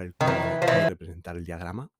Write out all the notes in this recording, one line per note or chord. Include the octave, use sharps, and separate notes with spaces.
D#3
E3
F3
E3